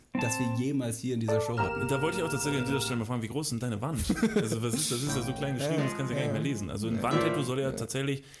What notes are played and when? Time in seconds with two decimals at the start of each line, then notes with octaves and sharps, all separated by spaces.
0.15 C4 A5
1.28 A4 D5 A5
1.57 A1 A#3 G4 A#5 F6 E7
5.07 A1 A2 G5
5.77 F3 G#3
7.11 A2 E3 F3 A#3 D5 E5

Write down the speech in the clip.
das wir jemals hier in dieser Show hatten. Da wollte ich auch tatsächlich an dieser Stelle mal fragen, wie groß ist denn deine Wand? Also was ist, das ist ja so klein geschrieben, das kannst du ja gar nicht mehr lesen. Also ein Wandtattoo soll ja tatsächlich,